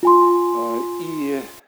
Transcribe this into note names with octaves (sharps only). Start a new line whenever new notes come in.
F4 G#5 C6